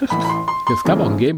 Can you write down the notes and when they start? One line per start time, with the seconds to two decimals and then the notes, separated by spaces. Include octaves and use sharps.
0.10 A1 A2 E3 B5
0.25 B5
0.29 C6
0.48 C6
0.67 C6
0.85 G1 F2 C#3 E3